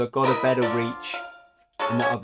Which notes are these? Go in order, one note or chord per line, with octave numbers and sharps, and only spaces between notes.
E3 A#4 D#5 B5
D3 F3 F4 D5
F5
G#3 C#4 A4
C#4 G#5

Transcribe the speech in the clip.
I've got a better reach and that I've